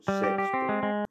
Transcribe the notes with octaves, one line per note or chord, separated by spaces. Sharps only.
G3
G4
G4
C4
G#3
G#3